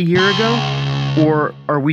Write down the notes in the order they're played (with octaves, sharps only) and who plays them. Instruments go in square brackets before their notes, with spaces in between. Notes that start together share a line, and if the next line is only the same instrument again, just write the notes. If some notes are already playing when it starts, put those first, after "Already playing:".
[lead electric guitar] C#2 C6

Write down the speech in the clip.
year ago, or are we